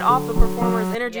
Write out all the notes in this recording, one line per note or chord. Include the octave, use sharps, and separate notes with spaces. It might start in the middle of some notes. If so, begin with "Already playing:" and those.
Already playing: F#3
D3
F#3
F#3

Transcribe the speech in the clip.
off the performer's energy,